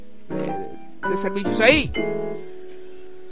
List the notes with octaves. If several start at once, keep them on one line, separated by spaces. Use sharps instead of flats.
D#3 F#3
G5
G3 B5 F#6
G#2 A#3 D4 F4
E3 G#3 A3 C7 F#7